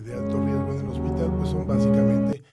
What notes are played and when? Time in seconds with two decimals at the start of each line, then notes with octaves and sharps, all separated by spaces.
0.08 F#2 C#3 G#3 C#4
0.87 D#2 C#3 F#3
1.66 A#2 G#3 C#4